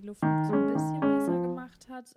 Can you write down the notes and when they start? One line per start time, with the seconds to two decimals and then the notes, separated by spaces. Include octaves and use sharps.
0.22 D#3
0.49 G#3 C#4
0.75 D#3
1.02 G#3 C#4
1.27 F3